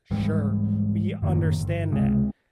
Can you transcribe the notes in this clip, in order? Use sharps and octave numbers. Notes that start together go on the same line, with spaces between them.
G#2 E3 G3 G#3
F#2 A2 D#3 A#3
G1
C#2 C3 G#3